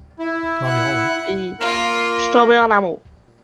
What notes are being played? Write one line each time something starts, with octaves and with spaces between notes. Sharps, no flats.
E4
F#5
A#3 F4 A#4